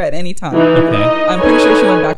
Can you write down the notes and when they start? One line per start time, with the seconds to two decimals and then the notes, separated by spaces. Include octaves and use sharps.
0.53 E3 D#4
0.90 D#4 D#5
1.40 D#4 A4 B4 C#5 G#5